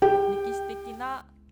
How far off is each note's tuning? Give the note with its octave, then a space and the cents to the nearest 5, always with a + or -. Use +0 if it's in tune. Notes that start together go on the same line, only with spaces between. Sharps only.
G4 +30 G5 +0